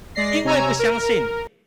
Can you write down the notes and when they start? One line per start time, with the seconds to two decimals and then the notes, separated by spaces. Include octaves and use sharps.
0.15 G#3 D5 A#6 C7
0.44 C3 C#5 G#5 A#5 E6
0.79 A#4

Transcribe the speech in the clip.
因为不相信，